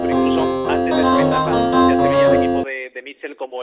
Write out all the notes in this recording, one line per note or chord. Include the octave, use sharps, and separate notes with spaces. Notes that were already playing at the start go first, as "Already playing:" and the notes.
Already playing: F2
C3
C3
F2
F2 D#4
C4
C#4
D#3
C4
F2
A#3
F2 C4
C#3
C#4
F2